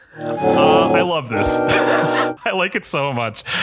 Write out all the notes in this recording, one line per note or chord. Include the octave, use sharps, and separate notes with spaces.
A#2 D#3
F2 A2 D3 F#3 G#5
B2 D4 D#4 A#4 G5